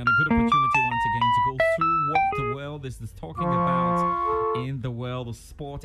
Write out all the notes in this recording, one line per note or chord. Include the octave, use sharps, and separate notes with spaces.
F6
A#3
D6
A5
A#5
B5
E5
E6
G5
G#4
F3 F4 C#6
A4